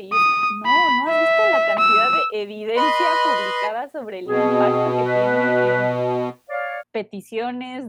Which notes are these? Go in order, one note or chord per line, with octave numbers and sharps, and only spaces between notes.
D#6
B5
E5
E6
B4 D#5 B5 C6
B2 C4 G#4
B4
C#5 D5 F5